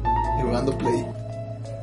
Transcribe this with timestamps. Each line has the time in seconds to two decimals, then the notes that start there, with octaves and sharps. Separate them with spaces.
0.04 A#2 A5
0.16 A#5
0.26 A5
0.45 F3 A3
0.85 A#2 A#5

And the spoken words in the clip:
y jugando play.